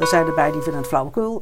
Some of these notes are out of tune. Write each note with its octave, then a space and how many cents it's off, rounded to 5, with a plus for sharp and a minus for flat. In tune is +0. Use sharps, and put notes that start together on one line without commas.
B4 +0 C#6 +0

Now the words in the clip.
Er zijn erbij die vinden het flauwekul.